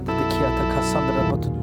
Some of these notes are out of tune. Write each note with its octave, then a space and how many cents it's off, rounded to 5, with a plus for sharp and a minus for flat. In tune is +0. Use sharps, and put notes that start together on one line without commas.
E4 -5 A4 +0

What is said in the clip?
de kia takasandra bata